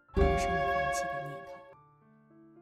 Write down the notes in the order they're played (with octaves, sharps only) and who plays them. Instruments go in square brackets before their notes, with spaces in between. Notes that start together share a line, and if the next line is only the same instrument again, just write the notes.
[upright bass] D#4 F4 [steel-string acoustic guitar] G4 F5 [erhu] C#5